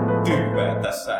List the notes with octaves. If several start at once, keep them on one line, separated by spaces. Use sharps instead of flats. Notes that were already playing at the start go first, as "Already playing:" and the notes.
Already playing: A2 F3 G#3 B3
B4
C5
B4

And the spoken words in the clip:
tyyppejä tässä?